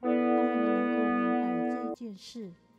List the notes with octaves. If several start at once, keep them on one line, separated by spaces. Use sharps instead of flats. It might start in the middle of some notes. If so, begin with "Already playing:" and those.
B3 E4 A4 D5 F#5